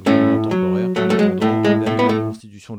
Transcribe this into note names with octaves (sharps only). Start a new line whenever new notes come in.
A2 A3 C#4
F#3
F#3 A3
A3
G#3
A2 A3
G#3
A2 A3
B3
A3